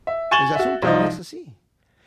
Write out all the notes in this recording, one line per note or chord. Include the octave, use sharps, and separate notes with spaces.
E5
G#5 C#6 A6 E7 F#7 G7
F#4 E5
C2 F3 D#4